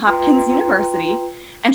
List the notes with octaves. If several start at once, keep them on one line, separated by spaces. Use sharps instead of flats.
F4 B4 G5 A#5 C6